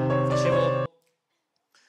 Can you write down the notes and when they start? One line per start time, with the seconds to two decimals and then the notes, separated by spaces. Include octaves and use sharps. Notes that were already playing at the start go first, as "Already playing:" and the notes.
Already playing: C3 D#3 C5
0.10 C#5
0.31 D5
0.45 C5
0.52 C#5